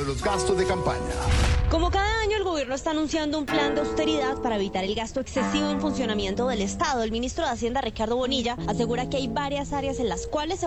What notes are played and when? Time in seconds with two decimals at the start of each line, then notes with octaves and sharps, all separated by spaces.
0.22 F#4 B4
3.48 F#2 A2 D#3 A4
5.36 G2 A5
8.24 A#3
8.58 C#3 E3
9.72 A#4